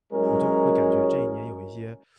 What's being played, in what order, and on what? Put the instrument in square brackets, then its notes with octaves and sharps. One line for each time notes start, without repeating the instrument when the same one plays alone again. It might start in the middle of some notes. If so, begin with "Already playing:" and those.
[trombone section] A1 E3 F#3 G#3 C#4 A#4